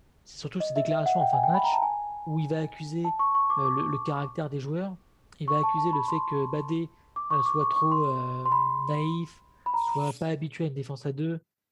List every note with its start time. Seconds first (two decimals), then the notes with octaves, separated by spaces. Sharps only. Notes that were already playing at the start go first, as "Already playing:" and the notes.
0.60 D#5
0.76 E5
0.91 E5
1.06 F#5
1.21 G5
1.33 G#5
1.43 G5
1.54 B5
1.64 A#5
1.73 A5
1.82 G#5
3.05 A5
3.19 C#6
3.35 C#6
3.50 D6
3.65 D6
5.48 C#6
5.63 A5
5.78 A5
5.93 B5
6.08 C6
7.16 D6
7.31 C#6
7.46 D6
7.61 C#6
7.76 C#6
7.92 C6
8.46 C6
8.52 B5
9.66 B5
9.74 A#5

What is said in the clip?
c'est surtout ses déclarations en fin de match où il va accuser euh, le, caractère des joueurs, il va accuser le fait que Badé euh, soit trop euh, naïf, soit pas habitué à une défense à deux.